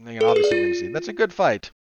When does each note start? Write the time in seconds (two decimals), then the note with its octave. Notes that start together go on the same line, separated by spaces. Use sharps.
0.21 A4
0.28 B4
0.36 G#4
0.44 D5
0.51 F4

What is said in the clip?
obviously, we're gonna see. That's a good fight.